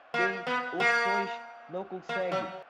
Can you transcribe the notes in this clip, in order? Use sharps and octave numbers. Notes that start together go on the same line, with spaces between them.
A#3
B3
A#3
A#3
F#3